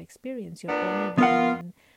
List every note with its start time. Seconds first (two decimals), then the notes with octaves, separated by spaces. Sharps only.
0.67 A#2 B3 D4
1.18 B3 F4 A#4 F#5